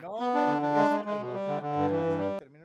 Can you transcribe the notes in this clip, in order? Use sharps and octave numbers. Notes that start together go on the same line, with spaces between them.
B3
D4
D3
D4
G#3
G#3
G#3
B2
G3
D3
D3
G2
E3
G2
G3